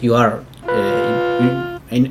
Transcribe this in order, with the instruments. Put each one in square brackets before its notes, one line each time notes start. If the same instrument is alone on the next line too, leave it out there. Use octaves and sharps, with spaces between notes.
[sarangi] F4 [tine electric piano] B4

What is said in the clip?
you are uh, in, in in